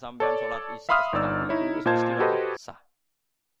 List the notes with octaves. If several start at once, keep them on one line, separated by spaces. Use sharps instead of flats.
A4 C#5 D5
E5 F5 B5 C6 D#6 F6
G1 D#4 D5 E6
D#4 E4 C#5
A#2 F4 C5 D#5 A5 G#6
F#4 G4 A4 B4 C5 D#5